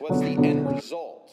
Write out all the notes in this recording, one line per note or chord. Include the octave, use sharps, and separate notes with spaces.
D3 F#3 B3 D4
D3 F#3 B3 D4
C#4